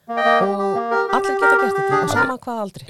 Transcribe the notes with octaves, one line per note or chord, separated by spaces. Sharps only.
A#3
D#5 G5
A#3
G4
G4
A#3
G4 A#4
G4
G4
G4 A#4
G4
G4
D4 G#4
D4
A#4 D5